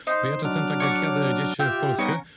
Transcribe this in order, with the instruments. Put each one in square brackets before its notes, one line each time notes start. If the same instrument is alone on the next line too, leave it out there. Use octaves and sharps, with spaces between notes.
[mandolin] D#4 C6 [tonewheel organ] C5
[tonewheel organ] F#3 D4 F6
[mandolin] C#5 D5 F#5
[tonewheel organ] F4 [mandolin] G4 E5 G5
[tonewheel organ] G3 B3 D#4 [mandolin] C#4 A#4 F#5